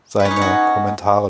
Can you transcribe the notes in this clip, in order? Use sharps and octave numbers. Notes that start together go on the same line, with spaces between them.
B4
C#4
D#4
C#5
F#4